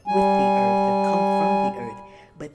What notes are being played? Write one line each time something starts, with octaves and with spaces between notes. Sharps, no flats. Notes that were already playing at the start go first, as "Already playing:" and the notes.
G3 G#5